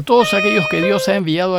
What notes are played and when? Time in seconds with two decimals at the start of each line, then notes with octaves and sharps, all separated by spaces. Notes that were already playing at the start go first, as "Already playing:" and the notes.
0.20 D#5
0.82 C5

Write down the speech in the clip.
todos aquellos que Dios ha enviado